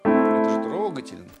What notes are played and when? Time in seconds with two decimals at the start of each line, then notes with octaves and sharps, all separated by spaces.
0.05 A3 C4 E4